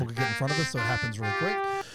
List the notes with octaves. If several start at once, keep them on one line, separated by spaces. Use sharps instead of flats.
A#3 G4
C4 G4
D4 F4
F4 G4